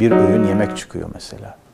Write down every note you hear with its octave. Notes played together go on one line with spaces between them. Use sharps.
F#3 D#4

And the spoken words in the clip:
Bir öğün yemek çıkıyor mesela.